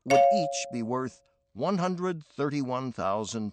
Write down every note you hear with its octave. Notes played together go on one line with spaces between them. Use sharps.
C#5 F5